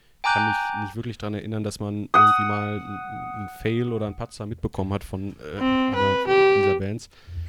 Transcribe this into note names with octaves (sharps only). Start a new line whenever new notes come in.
G5 G#5 A#5 D6 F#6 G6
F#5 D#6
C4
B4
G4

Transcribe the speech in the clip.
kann mich nicht wirklich daran erinnern, dass man irgendwie mal einen Fail oder einen Patzer mitbekommen hat von äh, einer dieser Bands.